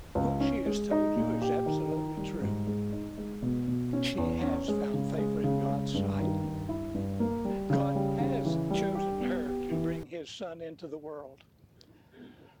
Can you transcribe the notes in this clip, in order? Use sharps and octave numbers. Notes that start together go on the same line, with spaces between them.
C#2
C#4
G#3
D#4
A#2
G4
D#3
D#3
G3
G#2
G#3
D#4
G#3
B2
B2
C#4
E2
C#4
G#3
C#3
G#3
C#3
G#3
G2
D#3
G2
E4
G2
A#3
G3
C#3
G3
C#3
E3
G3
G4
B3
G4
E3